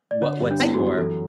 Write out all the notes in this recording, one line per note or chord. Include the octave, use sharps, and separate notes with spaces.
D5
D3 C#5
G2
D4
B3 E4
F#2 F#4
G4
E3 A4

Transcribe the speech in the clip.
What What's I, your